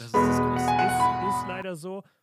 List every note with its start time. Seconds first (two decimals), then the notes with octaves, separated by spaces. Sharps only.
0.14 E2 B2 G#3 B3 B5
0.56 F#5
0.68 G#5
0.79 F#5
0.89 F#5
1.00 B5